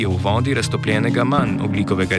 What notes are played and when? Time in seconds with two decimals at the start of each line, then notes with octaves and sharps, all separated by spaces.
0.01 F#2 B2
0.62 B2 D#3
0.87 C#3 F#3 C#4
1.38 F3 G3 A#3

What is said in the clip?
je v vodi raztopljenega manj oglikovega